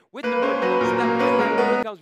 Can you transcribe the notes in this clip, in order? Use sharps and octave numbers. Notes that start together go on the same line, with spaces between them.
A#3 B4
C#4 C5
F#3 B4
A#2 A#4
A#3
C#4 B4
G#3 A#4
B3